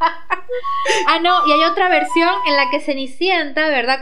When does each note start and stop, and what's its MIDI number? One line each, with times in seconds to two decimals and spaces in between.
0.49 0.58 71
0.63 0.84 85
0.87 1.18 81
1.28 1.72 86
1.89 2.08 78
2.10 2.76 83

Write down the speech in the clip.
ah, no, y hay otra versión en la que Cenicienta, ¿verdad?